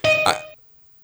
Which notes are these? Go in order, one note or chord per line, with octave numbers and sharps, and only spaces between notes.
D#5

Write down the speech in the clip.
I, I